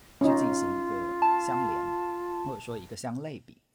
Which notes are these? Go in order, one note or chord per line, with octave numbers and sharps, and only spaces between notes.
C#4 D#4 F4
A5